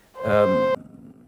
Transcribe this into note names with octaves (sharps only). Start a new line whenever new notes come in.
C5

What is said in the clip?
ähm,